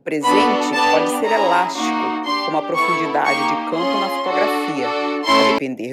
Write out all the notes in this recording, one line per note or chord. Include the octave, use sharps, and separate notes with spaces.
B3 D4 F#4 A4 B5
B3 D4 G4 A5
C#4 E4 G#4 A#5
A#3 D#4 F#4
D4 G4 C6
B3 E4 A4 C#6
A#3 D#4 G4 C#6
C#4 F4 G#4 C6
D4 F#4 A4
D4 F#4 A4
A3 C#4 E4 A4 C6